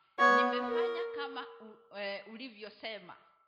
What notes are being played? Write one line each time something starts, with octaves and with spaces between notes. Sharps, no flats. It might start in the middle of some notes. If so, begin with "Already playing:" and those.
B3 C#5
A#4